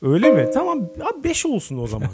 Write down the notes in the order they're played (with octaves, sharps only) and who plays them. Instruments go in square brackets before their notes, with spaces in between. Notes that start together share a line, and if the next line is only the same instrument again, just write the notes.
[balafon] D#4 C5 D#5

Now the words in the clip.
Öyle mi? Tamam 5 olsun o zaman.